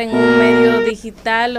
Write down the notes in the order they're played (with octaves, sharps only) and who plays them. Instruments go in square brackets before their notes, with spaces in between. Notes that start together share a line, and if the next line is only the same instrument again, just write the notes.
[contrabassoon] B2 [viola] A#4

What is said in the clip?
en un medio digital,